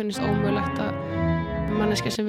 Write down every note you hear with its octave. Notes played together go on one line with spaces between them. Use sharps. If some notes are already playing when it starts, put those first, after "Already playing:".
E2 C3 E3 C4
F2 C#3 E3 C#4
G2 E3
E2 E3 E4
C#2 C#3 E3
C2 A#2 F4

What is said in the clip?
finnist ómögulegt að manneska sem